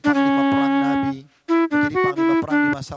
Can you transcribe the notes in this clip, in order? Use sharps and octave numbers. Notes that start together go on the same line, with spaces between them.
D4
C#4
E4
D4
F#4
E4
D4